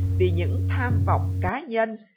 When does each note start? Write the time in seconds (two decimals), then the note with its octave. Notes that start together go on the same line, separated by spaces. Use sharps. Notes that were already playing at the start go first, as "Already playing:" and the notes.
Already playing: F#2
0.90 F#2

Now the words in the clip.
vì những tham vọng cá nhân,